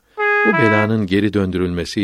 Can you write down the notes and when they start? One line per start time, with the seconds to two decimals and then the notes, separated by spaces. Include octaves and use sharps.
0.19 G#4
0.53 E4